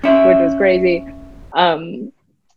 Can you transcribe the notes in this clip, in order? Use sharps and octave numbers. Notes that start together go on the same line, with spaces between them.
C#4 E5